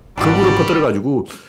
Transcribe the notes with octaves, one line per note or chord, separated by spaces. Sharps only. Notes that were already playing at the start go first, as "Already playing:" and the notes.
G#1 G3 D4 F4 F#4 D5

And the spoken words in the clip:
거구를 퍼뜨려가지고